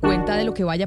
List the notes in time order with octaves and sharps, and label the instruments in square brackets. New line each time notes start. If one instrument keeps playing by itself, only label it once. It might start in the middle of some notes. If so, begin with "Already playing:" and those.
[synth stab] D#3 D4 F#4